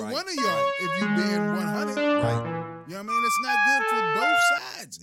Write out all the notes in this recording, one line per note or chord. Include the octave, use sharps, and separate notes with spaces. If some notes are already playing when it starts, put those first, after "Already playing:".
C#5
G#3
D4
A#2
E3
D6
G#5
A4
F5